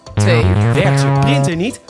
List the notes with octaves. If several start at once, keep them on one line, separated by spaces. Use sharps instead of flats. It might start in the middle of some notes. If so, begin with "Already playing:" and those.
G#2
A#2
F#2
G#2
A#2
C#3
C#3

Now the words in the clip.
2, Werkt je printer niet?